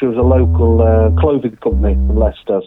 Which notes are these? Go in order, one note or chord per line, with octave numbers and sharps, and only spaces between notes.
E2
C2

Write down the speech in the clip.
was a local uh, clothing company in Leicester.